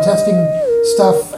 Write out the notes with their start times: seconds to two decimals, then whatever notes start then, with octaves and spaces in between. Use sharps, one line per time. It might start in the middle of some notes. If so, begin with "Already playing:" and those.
Already playing: D#5
0.69 A#4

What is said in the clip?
testing stuff